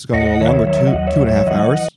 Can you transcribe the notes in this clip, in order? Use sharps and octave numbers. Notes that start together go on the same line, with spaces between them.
D#2 D#5 F#5
D#3 C#5 E5
F#3 C#5 E5
D#5 F#5
D#2
C#5 E5
F#3
C#5 E5
E3 D#5 F#5